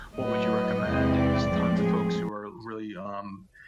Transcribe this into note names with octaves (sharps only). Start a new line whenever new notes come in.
A2 F#3 B3 D#5
E2 C3 E3 G#3 C4
D5
A2 F3 G#3 C4
G#4